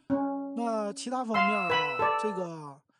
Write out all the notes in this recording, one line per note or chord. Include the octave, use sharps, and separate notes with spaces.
C#4
F5 C6 E6
B4 B5
A4 D5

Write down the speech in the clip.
那其他方面啊，这个